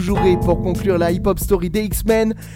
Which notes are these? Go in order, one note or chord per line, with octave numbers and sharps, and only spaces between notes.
C#2 F#2 A#2 A3 G#5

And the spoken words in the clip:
jouerai pour conclure la hip-hop story des X-Men